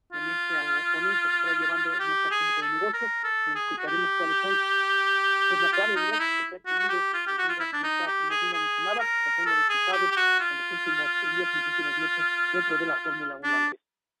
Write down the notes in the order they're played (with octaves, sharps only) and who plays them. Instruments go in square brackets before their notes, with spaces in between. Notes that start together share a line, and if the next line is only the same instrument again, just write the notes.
[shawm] F4
G4
G#4
A4
A#4
A4
G#4
F#4
G4
F4
D#4
D#4
E4
F#4
F#4
G4
F4
G4
F#4
F4
E4
D4
D#4
G4
G#4
G#4
A#4
A4
G#4
G4
G4
F#4
F4
D4